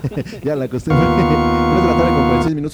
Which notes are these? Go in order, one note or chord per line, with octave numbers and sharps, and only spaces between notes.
D#2 B3 F4 F5 C#6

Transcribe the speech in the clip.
ya la costumbre. 3 de la tarde con 46 minutos.